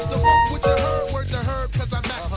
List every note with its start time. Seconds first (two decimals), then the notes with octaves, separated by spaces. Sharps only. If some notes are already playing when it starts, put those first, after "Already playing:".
Already playing: E4 A#4 E5 G#5 C#6
0.24 A#5
0.63 A#4 C#5 F#5 C#6